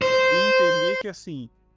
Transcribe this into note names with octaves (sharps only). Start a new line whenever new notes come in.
C5